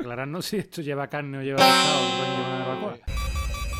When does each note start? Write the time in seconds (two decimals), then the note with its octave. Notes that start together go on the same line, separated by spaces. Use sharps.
1.58 F#3 C4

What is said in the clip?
aclararnos si esto lleva carne o lleva pescado. ¿Qué coño lleva una barbacoa?